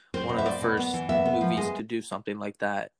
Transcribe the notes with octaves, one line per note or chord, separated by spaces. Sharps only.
C4 C5
B2
E5
C4 D5
B2
B3
E3
B3 E5
B3
F3
G#3